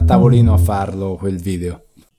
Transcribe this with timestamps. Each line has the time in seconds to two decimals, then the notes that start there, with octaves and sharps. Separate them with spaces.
0.01 E2
0.12 F#3
0.23 C3
0.35 A#2
0.46 F2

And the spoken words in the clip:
tavolino a farlo quel video?